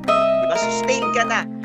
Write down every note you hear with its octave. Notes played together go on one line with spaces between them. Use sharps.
D#5 E5
A#4
D#5